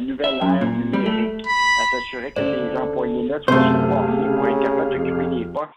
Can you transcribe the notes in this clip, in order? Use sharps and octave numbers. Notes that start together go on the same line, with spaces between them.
E5
F#2
A#2
G3
A3
B5
D2 C#3 A4 C5 D5
F#2 C3 A3 G4 G#4 C5 F5
C#3
F2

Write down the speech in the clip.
nouvelle ère numérique, à s'assurer que ces employés-là soient formés pour être capables d'occuper les postes